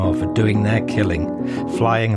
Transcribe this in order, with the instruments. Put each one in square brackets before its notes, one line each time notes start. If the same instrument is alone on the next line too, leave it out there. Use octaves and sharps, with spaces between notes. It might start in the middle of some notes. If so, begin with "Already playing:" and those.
[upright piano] B2 D#4
E2
F#3
E2
B2 D4
E2 D#4
F#3
D4
E2
B2 C#4
E2
F#3